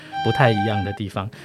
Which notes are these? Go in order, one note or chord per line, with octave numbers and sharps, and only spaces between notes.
G5